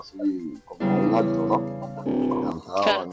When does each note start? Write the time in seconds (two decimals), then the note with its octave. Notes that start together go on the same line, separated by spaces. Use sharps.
0.80 E2 C#3 G3 D4
2.05 D1